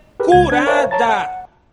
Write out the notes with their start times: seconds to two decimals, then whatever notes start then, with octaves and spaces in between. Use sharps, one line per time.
0.20 G4 G#4 A#4 B4
0.32 C#2 C#3 G#6
0.50 D4 G#6
0.67 A#4 C5 C#5 E5 F5 G#5
0.91 C#5 A5 A#5 A6
1.09 F#5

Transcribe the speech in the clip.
curada.